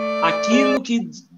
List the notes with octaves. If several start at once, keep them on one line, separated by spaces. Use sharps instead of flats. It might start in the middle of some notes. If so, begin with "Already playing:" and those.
Already playing: A3 D5
G#3